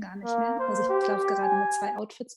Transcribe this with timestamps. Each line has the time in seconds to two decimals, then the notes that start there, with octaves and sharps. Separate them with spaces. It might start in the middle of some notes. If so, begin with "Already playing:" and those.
0.23 A#3
0.59 C5
0.89 G4
1.43 G#5